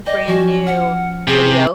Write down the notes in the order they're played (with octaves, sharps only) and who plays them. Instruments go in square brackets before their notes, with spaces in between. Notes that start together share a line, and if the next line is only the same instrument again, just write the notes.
[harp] D5 G5 [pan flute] D#5
[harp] F3 C#4 [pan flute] F#4
[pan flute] F#5 [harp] F6 C#7
[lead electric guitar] C3 [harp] C#4 G4 [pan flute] G#4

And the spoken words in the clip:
brand new video